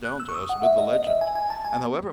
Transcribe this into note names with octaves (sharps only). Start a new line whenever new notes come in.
F#6
E6
C#6
D#6
F#5
E5
D#5
D#5
E5
G#5
G#5
A5
G#5